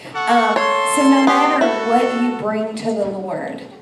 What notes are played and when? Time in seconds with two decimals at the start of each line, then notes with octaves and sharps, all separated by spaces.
0.15 A4 F#5 C#6
0.56 A#3 A4 C#5 C6
1.27 B3 G4 C6
1.61 E4 F#4 A4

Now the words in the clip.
um, so no matter what you bring to the Lord,